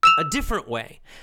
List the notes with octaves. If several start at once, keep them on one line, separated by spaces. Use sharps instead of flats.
E6 E7 F7